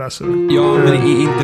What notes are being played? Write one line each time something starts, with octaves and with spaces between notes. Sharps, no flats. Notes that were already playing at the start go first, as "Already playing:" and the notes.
F3
A#2
G#4
F3 F#4
A#2
B2 A#4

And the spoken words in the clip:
alltså. Ja, men i, inte